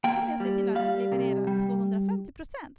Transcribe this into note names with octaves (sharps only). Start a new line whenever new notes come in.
A#3 G5
G3
G3 F5
C3
G3